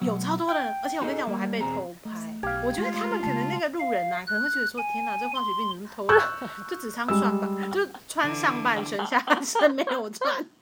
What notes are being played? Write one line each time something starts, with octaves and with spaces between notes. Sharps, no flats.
B2 F#3
G5
D#4 F#4 G#4 A4 D#5
G3 A#3
E2 B2 C4 G#4 A#5
A3
B1 G4 F5 G#6
G#3 A3 F4
C#3 G#3 A3 A5
F5
F#6
G#5
C6
C#6 E6 F#6 G6
G3 G#3 E6
D3 E3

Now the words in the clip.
有超多人，而且我跟你讲，我还被偷拍。我觉得他们可能那个路人呐、可能会觉得说：天哪，这化学病怎么偷懒？就只穿上半，就穿上半身，下半身没有穿，